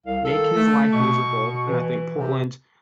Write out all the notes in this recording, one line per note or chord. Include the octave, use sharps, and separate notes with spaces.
C2 F5
D#3 A4
A3
B2 C#6
E3
C3